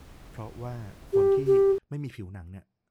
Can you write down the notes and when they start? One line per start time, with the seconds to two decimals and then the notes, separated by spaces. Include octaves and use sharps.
1.13 G4
1.47 G4